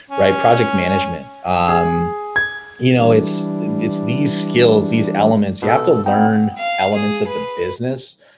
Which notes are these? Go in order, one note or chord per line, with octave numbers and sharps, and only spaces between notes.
C#4
G#4
G#6
E3 G3 D4
B2 A4
B3 C4 D#4 F#4 F5 G5
F5
G#4
B4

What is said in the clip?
right? Project management. Um, you know it's it's these skills these elements you have to learn elements of the business